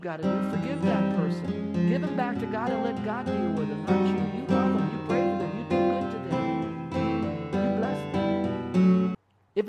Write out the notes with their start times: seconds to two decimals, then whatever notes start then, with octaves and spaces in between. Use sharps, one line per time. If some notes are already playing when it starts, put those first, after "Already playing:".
0.23 G3 C4 D#4
0.53 E3
0.82 G3 C4 D#4
1.14 F3
1.44 G#3 C#4
1.74 F3
2.04 G#3 C#4
2.35 B2
2.66 G#3 C4
2.96 B2
3.26 G#3 C4
3.56 D#3
3.87 G3 C4 D#4 F#4
4.18 D#3
4.49 G3 C4 D#4 F#4
4.78 D#3
5.09 G3 C4 F4
5.40 D#3
5.70 G3 C4 F4
6.01 C3
6.31 E3 A3 C4 E4
6.62 C3
6.92 E3 A3 C4 E4
7.22 D3
7.53 G3 B3 E4
7.83 D3
8.14 G3 B3 E4
8.44 B2
8.74 F#3 A3 C#4